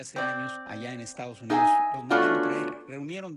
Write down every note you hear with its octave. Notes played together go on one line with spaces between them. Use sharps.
C4 D5
D#4 G#4 E5 F#5 G#5
A3 B3 C#4 D4 F4 F#4